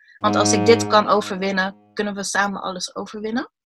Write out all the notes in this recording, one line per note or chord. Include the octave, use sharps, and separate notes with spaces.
G#2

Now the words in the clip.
Want als ik dit kan overwinnen, kunnen we samen alles overwinnen.